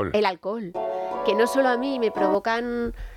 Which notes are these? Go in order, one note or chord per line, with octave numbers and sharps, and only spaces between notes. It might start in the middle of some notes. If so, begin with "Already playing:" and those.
F#3 A3 F5
B4 C#5 D5
D#4 F#4 B5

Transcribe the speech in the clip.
El alcohol. Que no solo a mí me provocan